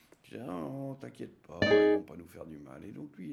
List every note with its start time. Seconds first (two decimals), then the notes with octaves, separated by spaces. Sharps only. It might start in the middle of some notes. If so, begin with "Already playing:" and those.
1.62 D5
1.66 D#4
1.71 G#4